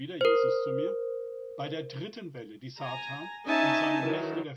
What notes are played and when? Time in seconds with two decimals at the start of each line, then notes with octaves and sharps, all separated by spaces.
0.21 A#4 C5
2.81 G#5 A#5
3.47 C#4 D#4 D#5 E5 G#5 A5
4.04 D#3 E3 F#3